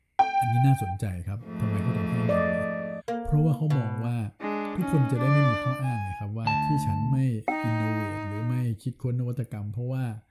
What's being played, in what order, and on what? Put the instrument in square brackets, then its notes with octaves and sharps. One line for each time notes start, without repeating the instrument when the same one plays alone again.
[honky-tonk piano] G5
[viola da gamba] F2 G#2 A3
[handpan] D5 D#5
[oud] A#3
B2
[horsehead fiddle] G#3 D4
C#4 D#4
D4 D5
G#5
[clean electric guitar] D2 A5
[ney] D#4 [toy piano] G5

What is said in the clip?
อันนี้น่าสนใจครับทำไมเขาถึงให้เงินเลยเพราะว่าเขามองว่าทุกคนจะได้ไม่มีข้ออ้างไงครับว่าที่ฉันไม่อินโนเวทหรือไม่คิดค้นนวัตกรรม เพราะว่า